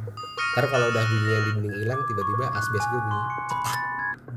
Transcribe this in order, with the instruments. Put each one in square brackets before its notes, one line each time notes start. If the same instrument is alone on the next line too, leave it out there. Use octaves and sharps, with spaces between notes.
[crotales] D#6
C#6 D#6 F6 A#6 C#7 D#7
F6 F#6 A6 E7 F#7
E6 A#6
A#6 F7
[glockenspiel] G#6
D6
C#6
F#6
G#5
C6
C#7
B5
A6
G#6